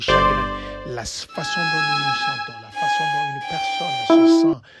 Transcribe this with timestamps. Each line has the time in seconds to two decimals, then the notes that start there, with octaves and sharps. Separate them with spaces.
0.08 G1 C5 D5
1.35 G#5 E6
2.75 G#5
3.46 G5
4.10 E4